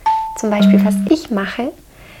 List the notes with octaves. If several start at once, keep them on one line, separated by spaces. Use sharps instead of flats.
A5
G3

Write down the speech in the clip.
zum Beispiel was ich mache,